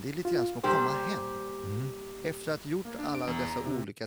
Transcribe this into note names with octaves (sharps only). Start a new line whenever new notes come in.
F4
A#2 G3 G4 C5
A#3
D4
D7
E2
A#5
C3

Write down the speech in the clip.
det är lite grann som att komma hem. Efter att ha gjort alla dessa olika